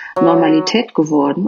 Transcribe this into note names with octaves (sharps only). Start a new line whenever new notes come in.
F#3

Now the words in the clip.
Normalität geworden.